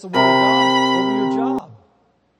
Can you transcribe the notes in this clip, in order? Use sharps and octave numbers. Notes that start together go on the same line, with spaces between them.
C3 C4 A#4 B5